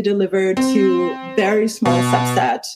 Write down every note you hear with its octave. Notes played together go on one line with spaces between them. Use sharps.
C4
B2